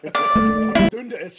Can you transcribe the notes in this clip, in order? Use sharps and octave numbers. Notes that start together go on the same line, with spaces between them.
D5
A3
G3 A#3 E4